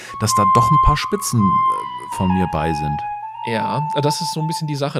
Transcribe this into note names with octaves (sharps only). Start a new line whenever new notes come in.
C#6
C6
D#6
C#6
C6
B5
A#5
G#5
G#5
A5
A#5
A5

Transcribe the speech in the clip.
dass da doch ein paar Spitzen äh, von mir bei sind. Ja, das ist so ein bisschen die Sache.